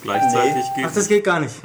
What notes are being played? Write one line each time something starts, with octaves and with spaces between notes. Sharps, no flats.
G5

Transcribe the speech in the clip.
Gleichzeitig nee. geht Ach, das geht gar nicht.